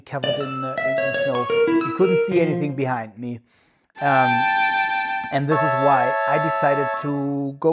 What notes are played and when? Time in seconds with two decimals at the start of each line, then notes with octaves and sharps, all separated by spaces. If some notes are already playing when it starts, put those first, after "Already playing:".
0.24 D5
0.41 E6
0.78 E5
0.98 C#5
1.14 C#5
1.35 C#6
1.50 A#4
1.67 E4
1.81 E6
2.00 A#4
2.32 F3
4.02 G5 A5
5.51 C#5 E5 A5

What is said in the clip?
covered in uh, in, in snow. You couldn't see anything behind me. Um, and this is why I decided to go